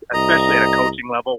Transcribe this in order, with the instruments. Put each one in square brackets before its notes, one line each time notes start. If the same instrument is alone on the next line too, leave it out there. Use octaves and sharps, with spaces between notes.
[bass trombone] C2 [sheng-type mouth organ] D#5 A#5